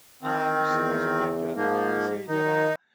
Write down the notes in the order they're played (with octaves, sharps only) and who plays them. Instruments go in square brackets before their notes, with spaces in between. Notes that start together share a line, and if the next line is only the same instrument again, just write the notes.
[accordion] D#3 C4
[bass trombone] E2
[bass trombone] G#2 [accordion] F3 A#3
[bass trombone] D#3 [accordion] D#4